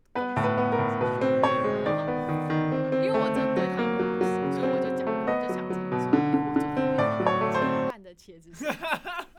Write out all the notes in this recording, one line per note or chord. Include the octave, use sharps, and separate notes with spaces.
B3 B4
A2
B4
B3
A#4
A2
B2 B4
C4
C4 C#5
G#3
D#3 D5
B3
D#3
D#3
C4
C4
A3
C4
F#3
A#3
F#3
F#3
C#3
C4
C4
A3
B3 D#5
F#3
F#3
B2
D3
D3
D3
C4
A2 D5
F#3
C#5
A3
C5
C4